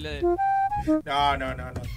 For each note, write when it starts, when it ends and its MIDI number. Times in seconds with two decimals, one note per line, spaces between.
0.21 0.36 65
0.37 0.66 79
0.70 0.81 80
0.87 0.96 63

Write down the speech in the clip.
le- No, no, no, no.